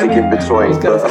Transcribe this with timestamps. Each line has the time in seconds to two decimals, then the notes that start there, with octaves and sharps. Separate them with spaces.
0.09 F2 F5
0.22 F5
0.32 D#5
0.39 F2
0.54 A4
0.69 D#3